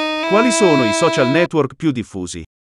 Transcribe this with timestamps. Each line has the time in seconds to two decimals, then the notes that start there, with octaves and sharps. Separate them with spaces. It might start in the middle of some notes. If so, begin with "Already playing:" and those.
Already playing: D#4
0.24 E4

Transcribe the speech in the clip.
Quali sono i social network più diffusi?